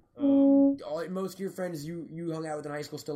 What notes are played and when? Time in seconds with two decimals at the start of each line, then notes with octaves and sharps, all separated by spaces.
0.22 C#4